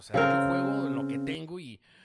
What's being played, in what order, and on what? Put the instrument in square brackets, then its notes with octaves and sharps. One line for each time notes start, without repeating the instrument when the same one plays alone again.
[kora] C#3 C4 A#4